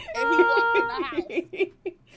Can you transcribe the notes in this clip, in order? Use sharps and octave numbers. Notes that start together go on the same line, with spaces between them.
A#4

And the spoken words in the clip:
and he walked in the house.